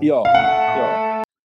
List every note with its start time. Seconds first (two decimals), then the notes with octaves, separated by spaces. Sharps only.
0.25 F5
0.35 A3 F#5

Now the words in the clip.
Ja. ja.